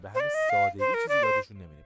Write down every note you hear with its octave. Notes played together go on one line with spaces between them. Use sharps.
C5
D5
D#5
F5
C5
A#4
D5
C5